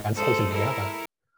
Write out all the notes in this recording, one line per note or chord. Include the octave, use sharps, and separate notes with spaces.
G#3 A4 C5
E4 A#4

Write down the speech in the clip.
ganz große Leere.